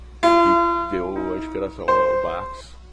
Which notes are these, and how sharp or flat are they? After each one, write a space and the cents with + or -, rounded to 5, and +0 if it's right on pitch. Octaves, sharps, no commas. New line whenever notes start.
F4 -45
D#4 +30
C5 -10